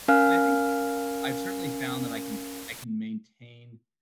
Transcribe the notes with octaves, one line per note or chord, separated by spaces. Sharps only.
C#4 A#4 F5 G#5 F6